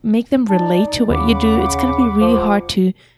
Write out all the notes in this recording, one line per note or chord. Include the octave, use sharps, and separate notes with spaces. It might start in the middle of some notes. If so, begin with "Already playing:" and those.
D#4 D5 A5
D#2 C#3 F#5 B5 D6
F3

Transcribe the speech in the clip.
make them relate to what you do, it's going to be really hard to,